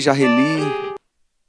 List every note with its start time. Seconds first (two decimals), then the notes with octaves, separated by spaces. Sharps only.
0.21 D5 A5
0.57 G4 G#4